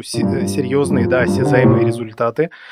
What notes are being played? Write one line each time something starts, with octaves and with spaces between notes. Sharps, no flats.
A#2
G2
F2
G2
F2
G2
F2
F2
G2
C3
D3
C3
A2
A#2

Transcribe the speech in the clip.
э, серьезные, да, осязаемые результаты,